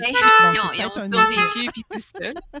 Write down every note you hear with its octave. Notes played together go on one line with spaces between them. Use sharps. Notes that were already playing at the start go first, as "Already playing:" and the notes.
B4
A4
A4
G#4